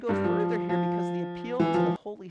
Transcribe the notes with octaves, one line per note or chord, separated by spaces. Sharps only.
G2 G3
F3
F3
E3
F3